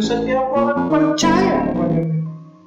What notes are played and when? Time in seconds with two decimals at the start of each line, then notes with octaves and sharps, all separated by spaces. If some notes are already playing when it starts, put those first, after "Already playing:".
0.03 A1
0.56 A#2
0.76 F2
0.90 D#3
1.22 G1
1.51 D1
1.74 B1
1.89 A#1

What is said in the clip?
setiap orang percaya kepadanya.